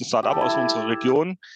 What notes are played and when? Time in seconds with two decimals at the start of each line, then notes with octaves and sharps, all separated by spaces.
0.23 G4
0.32 A4
0.41 E4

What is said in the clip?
ein Startup aus unserer Region,